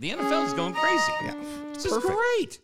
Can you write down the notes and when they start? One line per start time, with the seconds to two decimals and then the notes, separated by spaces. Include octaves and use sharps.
0.15 C#4 G#4
0.74 D#5 A#5
1.23 D4
1.86 B4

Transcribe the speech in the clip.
the NFL is going crazy. Yeah. This is great.